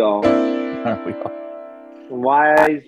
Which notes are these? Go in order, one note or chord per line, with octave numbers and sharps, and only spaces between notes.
A#3 C4 D4 E4 D5